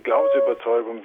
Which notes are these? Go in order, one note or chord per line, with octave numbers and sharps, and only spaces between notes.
C#5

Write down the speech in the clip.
Glaubensüberzeugung